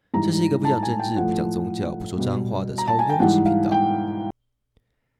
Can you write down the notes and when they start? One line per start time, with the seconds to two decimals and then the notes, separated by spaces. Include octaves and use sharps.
0.14 G#2 E3 G3 A#5
0.64 A5
0.83 G#5
0.99 G5
1.16 A2 F3 F#5
2.18 B2 G3
2.78 A#5
2.88 A5
2.99 G#5
3.10 G5
3.20 G#2 E3 G3 F#5
3.46 F5
3.72 G5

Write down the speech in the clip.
这是一个不讲政治、不讲宗教、不说脏话的超优质频道。